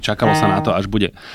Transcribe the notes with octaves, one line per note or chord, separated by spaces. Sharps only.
D#3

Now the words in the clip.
Čakalo sa na to, až bude